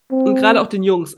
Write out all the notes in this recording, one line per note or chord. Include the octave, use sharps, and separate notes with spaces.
C4